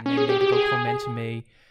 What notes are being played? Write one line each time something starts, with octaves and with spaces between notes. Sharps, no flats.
C#4
G#4
G4
G4
G#4